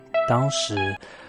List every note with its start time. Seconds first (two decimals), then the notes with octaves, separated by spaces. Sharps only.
0.14 E5
0.77 G#5